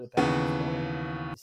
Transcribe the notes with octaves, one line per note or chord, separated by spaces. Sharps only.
D#2 C#3 E3 B3